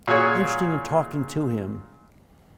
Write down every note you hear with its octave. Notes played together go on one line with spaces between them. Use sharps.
A#2 F#4 G#4 C#5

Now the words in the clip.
interesting in talking to him,